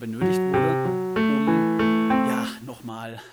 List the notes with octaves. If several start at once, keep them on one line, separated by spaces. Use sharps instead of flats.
F#3
C3
F#3
A3
E3
A3
C4